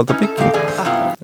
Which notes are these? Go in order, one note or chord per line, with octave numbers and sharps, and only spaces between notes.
C#4 D#4 E4 B4
A4
F3 A3 D4 D#4 G4 F5
A2 D3 E3 G#4 D5 G#5
C5
G2 C3 G3 B3 E4 F4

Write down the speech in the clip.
aldar bygging. Akkurat.